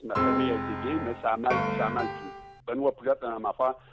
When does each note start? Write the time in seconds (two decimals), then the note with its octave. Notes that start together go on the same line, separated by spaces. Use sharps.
0.15 F1 F2 G#3 C6 E6
1.50 G1 A3 F5 C#6 D7
1.99 G4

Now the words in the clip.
Ma famille a été bien, mais ça a mal, ça a mal fini. Benoît Poulet, dans ma affaire,